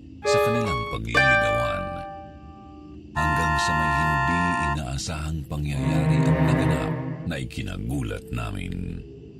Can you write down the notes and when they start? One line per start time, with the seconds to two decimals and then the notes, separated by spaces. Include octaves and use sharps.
0.24 G#4 D5
0.66 C#6
1.15 D5 G5
3.16 F4 A5 A#5
5.78 C3 D#3 E3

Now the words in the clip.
sa kanilang pagliligawan. Hanggang sa may hindi inaasahang pangyayari ang naganap na ikinagulat namin.